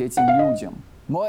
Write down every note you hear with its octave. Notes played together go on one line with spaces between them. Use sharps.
F#5
F5
D#5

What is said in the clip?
этим людям. Но